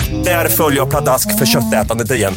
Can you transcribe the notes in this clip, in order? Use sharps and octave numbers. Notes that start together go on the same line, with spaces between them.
G#2
A2
A2
G#2
G2
B2
C#3
D3
G#3
A3
A#3
A3